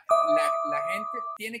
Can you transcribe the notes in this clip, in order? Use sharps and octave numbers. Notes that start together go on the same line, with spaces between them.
E5 D6 D#6